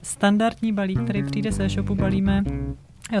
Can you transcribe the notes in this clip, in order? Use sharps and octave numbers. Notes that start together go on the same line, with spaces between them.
B2 A#3
C#3
G1 G2
E1 D2 B2 D#3
C2 F2
B1 C#3